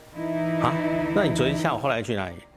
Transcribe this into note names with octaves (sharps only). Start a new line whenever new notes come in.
E3 D#4 E4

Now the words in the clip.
啊，那你昨天下午后来去哪里？